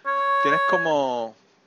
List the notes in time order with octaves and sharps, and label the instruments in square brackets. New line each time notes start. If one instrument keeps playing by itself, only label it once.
[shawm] C#5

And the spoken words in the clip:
tienes como,